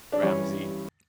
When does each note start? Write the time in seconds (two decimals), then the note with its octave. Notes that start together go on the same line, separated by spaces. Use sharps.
0.12 D4
0.22 G2 E3 G3 C#4